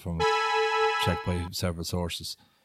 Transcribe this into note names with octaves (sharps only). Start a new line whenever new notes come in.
A4 G#5 B5 E6